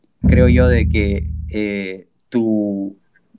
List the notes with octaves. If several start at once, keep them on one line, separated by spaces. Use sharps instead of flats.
A1 D#2 G3 B3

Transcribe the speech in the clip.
creo yo de que eh, tu,